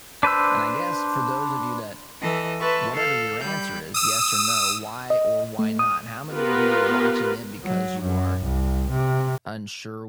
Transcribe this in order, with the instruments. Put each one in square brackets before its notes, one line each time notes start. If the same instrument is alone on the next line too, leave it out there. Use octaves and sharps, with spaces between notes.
[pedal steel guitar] D4 B4 C5 E6
[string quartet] E3 A4 D#5
B4 E5 A5 C6 C#6
A4 F5
G3 B5 G6
[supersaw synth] D#6 E6
[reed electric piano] D#5
A3
D#6
[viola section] B3 F4 G4 A#4 B4
[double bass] F#3
F#2
C2
C3